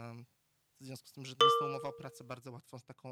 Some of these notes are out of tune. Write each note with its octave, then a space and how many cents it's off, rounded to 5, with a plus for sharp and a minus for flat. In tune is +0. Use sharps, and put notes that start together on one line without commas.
A#4 +0 D6 +5